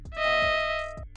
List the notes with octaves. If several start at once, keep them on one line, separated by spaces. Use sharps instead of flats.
D#5 E5